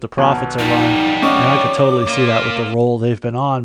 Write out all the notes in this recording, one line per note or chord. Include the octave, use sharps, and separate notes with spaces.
B1 F#3
F2 G3 D#4
C#4 D#5 F#5 D6
A#3 F4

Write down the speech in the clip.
the Profits a run, and I could totally see that with the role they've been on.